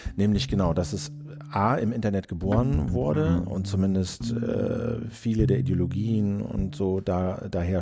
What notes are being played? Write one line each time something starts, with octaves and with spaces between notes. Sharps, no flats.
C4
C3
C3
D3
A#2
C3
A#2
E2
F2
A2
G2
F2
G2
A#2
C3
D3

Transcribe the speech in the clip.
nämlich genau, dass es A im Internet geboren wurde und zumindest äh, viele der Ideologien und so da daher